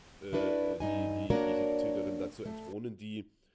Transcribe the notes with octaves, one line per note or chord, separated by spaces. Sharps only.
D4 E4 F#4 B4 C#5 D5
G2 D#4 G#5
A#3 D4 F#4 A#4 C#5 D5
A3